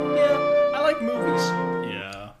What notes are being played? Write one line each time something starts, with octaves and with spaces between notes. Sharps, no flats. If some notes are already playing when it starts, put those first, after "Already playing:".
Already playing: D3 F3 C4 D5
D3 F3 C4 A#4